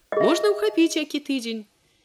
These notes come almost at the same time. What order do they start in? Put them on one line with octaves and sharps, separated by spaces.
D#5 G#4 E5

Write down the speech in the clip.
можна ўхапіць які тыдзень.